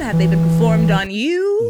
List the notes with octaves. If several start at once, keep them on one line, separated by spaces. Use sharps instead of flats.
E3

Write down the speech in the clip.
Have they been performed on you?